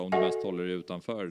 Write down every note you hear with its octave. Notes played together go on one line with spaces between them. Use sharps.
F#4 A4 D#5 E5 F#5 G#5